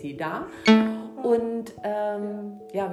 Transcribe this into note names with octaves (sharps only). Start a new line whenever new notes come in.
A3 C#7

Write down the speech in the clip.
sie da. Und ähm, ja,